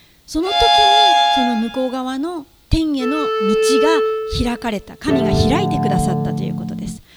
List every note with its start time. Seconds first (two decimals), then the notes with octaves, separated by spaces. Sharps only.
0.47 F5 G#5
3.01 A4
5.08 A2 D3 F3 D4 G4 A4 E5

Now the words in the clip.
その時にその向こう側の天への道が開かれた。神が開いてくださったということです。